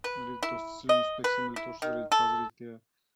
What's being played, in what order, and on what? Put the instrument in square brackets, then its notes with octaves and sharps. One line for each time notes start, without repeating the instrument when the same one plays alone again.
[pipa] B4
E4
D#5
B4
E4
D#3
A4